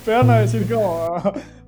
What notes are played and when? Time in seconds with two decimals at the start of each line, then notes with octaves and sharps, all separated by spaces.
0.22 A#2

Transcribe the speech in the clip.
Peor no decir cómo,